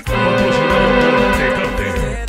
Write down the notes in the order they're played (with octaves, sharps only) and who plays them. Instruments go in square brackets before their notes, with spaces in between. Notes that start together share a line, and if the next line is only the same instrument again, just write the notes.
[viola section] G3 G#3 B3 B4 C5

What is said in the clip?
Patrocinado por Tecate.